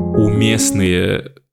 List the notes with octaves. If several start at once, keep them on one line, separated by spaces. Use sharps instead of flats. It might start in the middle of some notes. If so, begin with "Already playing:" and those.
Already playing: F2 G#3
G#4
C#4
C#4